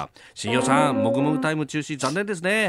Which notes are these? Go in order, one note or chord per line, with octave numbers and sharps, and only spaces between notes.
A#3
C4
C#4
C4
C#4
C4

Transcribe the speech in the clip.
はい、新業さん、もぐもぐタイム中止残念ですね。